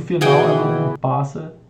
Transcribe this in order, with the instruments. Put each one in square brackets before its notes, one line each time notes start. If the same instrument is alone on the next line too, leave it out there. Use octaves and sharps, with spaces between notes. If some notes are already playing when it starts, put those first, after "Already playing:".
[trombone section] B2 E3 [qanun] F#4 G#4 G5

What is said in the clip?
final ela não passa